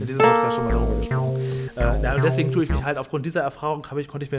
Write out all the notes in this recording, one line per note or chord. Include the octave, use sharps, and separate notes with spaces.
A#3 A4
A1
C3
G#1
C3
C#2